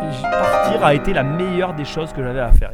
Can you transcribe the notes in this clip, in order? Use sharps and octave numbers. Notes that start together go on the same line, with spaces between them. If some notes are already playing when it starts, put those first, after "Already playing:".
Already playing: G#2 G3 C4 D#5 G5
F5
C5 D#5
D5 F5
D#5 G5
C2 B2 G3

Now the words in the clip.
partir a été la meilleure des choses que j'avais à faire.